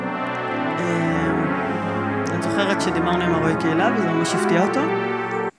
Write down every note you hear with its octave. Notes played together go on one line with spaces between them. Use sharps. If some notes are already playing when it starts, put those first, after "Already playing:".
Already playing: B2 F#3 A3 C4 D4
C4 D4
A2 E3 A3
C4 D4
E2 C#3 F#3 A3 C#4
C4
G#2 F3 G#3
C#4
A2 E3 A3
D4 E4
E2 B2 F#3 A3 D#4 F4
D#4 F4
A2 F3 G#3 C#4
E4 F#4
G#3
B2
F4 G4
A#2 F#3 G4 A4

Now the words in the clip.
אמ, אני זוכרת שדיברנו עם הרועי קהילה וזה ממש הפתיע אותו.